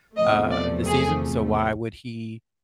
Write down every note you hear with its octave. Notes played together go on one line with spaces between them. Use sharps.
E2 C3 F3 A3 D#5
D5
G#4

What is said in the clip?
uh, the season. So why would he